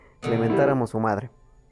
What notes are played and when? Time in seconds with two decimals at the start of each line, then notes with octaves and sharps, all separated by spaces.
0.23 B2 D3 D#3
0.50 G3 E4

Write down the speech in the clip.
le mentáramos su madre.